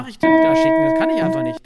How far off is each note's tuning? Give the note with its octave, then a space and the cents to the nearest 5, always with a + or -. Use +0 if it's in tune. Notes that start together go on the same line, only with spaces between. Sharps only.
E4 -40